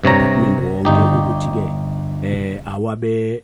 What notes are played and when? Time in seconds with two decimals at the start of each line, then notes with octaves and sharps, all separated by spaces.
0.04 G2 C3 C#5 A#5
0.85 G1 D#4 G4